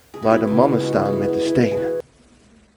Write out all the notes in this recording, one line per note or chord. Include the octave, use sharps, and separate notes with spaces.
G#4
F#4
B3 E4
C#3
B3
G#3 F#4
E3 G#4
F#4
B3
B3
E3
E3
G#4
E3 F#4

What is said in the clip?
waar de mannen staan met de stenen.